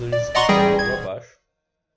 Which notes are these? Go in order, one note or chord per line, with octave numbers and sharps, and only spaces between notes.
D5
D5 D#5 F#5 A#5 C6 C#6
A1 G3 G#4 G5 A#6
G#6